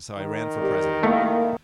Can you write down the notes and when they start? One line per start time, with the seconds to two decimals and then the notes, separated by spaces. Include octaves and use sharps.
0.18 D#3
0.60 G4 A#4 D5
1.03 A3 A#3 E4 A#4